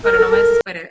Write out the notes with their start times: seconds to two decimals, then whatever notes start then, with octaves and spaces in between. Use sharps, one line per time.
0.05 A#4
0.18 A4
0.32 A#4